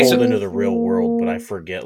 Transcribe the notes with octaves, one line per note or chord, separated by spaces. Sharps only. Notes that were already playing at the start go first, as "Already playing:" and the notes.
Already playing: B3
A#3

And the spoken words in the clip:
pulled so- into the real world, but I forget